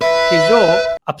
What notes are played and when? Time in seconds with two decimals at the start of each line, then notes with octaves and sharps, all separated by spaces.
0.01 B4 E5